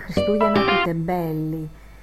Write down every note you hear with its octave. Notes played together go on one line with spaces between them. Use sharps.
D5
E5 B5 E6
A1 G4
F4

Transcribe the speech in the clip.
Χριστούγεννα του Τεμπέλη.